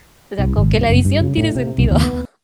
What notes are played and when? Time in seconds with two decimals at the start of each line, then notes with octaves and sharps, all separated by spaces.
0.39 C2
0.56 G#1
0.73 C2
0.88 F#1
1.05 G2
1.21 C#3
1.37 A2
1.55 C3
1.78 C2
1.90 D#2
2.03 B3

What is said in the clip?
O sea, como que la edición tiene sentido.